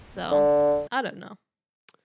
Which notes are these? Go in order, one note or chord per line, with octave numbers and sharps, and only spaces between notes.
D3